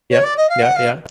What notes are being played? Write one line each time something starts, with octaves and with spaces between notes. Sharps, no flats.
C#5
D5
D#5
F5
F#5
F5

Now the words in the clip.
ja, ja, ja.